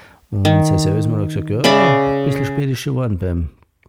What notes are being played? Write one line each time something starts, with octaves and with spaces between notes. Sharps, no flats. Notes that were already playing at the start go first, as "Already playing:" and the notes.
D#3
C#3 D5 E5 B5